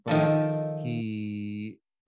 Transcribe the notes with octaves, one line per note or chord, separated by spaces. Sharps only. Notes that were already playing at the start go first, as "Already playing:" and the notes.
D#3 F3 A4